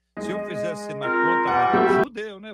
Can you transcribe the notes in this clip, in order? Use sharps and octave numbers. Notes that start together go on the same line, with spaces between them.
G#3 D#5
C4 F4 A#4
E3 G3 F#5
G3 A3 F#4 E5 G5